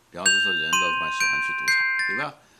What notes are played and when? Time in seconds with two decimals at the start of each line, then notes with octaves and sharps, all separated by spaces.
0.26 G6 F7
0.73 C6 D#7
1.20 G6 D7
1.68 G6 C7
1.99 A6